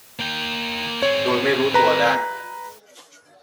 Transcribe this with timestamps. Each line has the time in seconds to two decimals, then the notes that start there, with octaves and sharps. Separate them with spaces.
0.19 A#3 G5
1.02 C4 G#4 C#5
1.74 B4 A#5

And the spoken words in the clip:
โดยไม่รู้ตัวได้